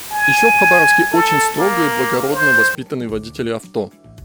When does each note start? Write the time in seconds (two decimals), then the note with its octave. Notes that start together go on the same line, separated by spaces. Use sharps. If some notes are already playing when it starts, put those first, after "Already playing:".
0.13 G#5
1.13 A4
1.57 A#3
2.33 C5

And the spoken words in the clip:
Еще в Хабаровске очень строго и благородно воспитанные водители авто.